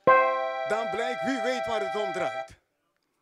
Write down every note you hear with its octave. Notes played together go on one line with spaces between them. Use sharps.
C5 E5 G5